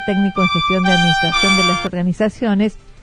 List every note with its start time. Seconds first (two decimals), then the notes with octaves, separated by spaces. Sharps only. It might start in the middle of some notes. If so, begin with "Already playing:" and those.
Already playing: G5
0.37 D6
0.84 G5
1.33 A#3 F4 D6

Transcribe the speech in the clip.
técnico en gestión de administración de las organizaciones